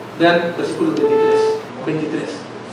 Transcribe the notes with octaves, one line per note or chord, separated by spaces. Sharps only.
A4